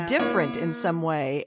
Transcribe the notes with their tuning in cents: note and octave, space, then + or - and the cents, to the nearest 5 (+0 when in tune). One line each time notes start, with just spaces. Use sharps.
A#3 +40 E4 +0 C#5 +0